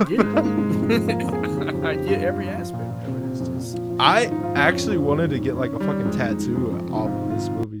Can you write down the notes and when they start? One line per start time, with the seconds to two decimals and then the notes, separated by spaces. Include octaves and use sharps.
0.08 D#3
0.20 G#2 G#3
0.33 A#3
0.41 G#2 G#3
0.58 C3 G#3
0.74 F2
0.82 G#3
0.91 F3
1.07 F2 A#3
1.24 F2
1.32 G#4
1.41 D#3
1.57 C#3 G4
1.73 F2
1.82 G4
1.91 F2
2.07 G2 F4
2.24 F3
2.40 F3
2.57 F3
2.73 A#2
2.90 A#2
3.07 C3
3.24 C3
3.40 F2
3.56 A#2
3.73 F3
3.90 F3
4.06 D#3 D#4
4.19 G#2 F4
4.31 D#4
4.40 G#2 F4
4.56 F2 C#4
4.73 F3
4.90 F2
5.06 G2
5.23 D#3
5.39 D#3
5.55 D#3 C#4
5.73 D#3
5.80 G3
5.89 D#3
6.05 F2 G#3
6.22 D#3
6.30 D#4
6.39 D#3
6.55 F2
6.72 F2
6.88 C3
6.96 D#4
7.05 G#2 F4
7.22 D#3
7.30 F4
7.38 D#3